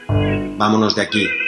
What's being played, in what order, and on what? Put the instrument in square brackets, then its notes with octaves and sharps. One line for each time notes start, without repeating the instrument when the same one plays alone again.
[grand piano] G1